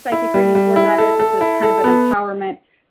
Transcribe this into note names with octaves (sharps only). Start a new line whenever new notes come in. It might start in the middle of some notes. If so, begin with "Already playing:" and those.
E4
G3
G3
E4
A4
A4
E4
A4
B3